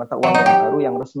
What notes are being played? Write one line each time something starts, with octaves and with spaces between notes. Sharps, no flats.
F#3
D#4
G4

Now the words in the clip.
mata uang yang baru yang resmi